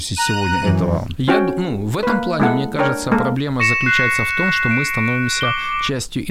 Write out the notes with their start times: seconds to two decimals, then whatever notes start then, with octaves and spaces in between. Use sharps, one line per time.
0.16 A#5 F#6 D#7
0.60 F#2 E3
1.28 C4 C#4 F#4 C#5 G5
2.03 A#3 B4
2.40 G#3 A#3 E4 A4 F#5
2.78 D4 A#4 C#5 G5
3.11 G#3 A#3 A4 A#4
3.60 C#6 A#6 C#7 E7
3.86 F#6 C7
4.71 D7
5.41 D6 G7